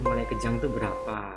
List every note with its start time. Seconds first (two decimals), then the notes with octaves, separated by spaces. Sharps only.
0.05 C5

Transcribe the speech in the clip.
mulai kejang tuh berapa,